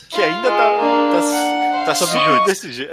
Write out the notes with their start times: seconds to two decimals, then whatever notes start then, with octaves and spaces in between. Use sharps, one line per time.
0.13 F4
0.46 G#3
0.78 A#3 D4
1.32 F#5
1.73 C5 F5
2.10 D#5 C#6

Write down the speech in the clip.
Que ainda tá, tá, tá Sob super desse jeito.